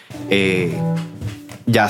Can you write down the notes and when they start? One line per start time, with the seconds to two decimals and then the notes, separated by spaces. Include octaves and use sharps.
0.14 B2 D4
0.28 F#4
0.43 B2 E3
0.58 A2
0.73 E3 D4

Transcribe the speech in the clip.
eh, ya